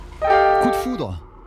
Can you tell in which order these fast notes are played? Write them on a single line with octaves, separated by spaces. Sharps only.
D#5 G5 A4 G4 F5